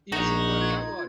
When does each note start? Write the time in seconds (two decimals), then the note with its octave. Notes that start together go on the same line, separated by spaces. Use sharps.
0.12 A#1 D#4 F#4 C#5
0.60 F4 G#6